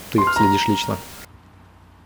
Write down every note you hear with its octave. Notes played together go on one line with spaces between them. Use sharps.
C6
F6
A#5